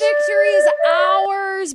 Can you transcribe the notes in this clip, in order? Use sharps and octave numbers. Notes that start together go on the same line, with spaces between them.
D5
E5
D5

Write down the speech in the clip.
Victory is ours.